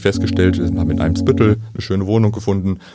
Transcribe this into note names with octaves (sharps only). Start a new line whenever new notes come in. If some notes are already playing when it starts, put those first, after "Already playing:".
F#2 A#3 C#4